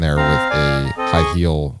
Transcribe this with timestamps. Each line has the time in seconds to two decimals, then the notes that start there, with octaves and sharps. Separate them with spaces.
0.17 C4 F5 A#5
0.50 D5 G#5
0.85 A#5
0.98 C4 A4 D#5
1.16 G#4 C#6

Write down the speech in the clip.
there with a high heel